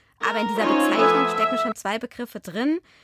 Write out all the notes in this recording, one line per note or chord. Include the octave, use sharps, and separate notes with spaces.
A#4
C4 C#4 D#4 F4 C#5
F3 A3 B3 A4 E5 G#5
E5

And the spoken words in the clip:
aber in dieser Bezeichnung stecken schon zwei Begriffe drin,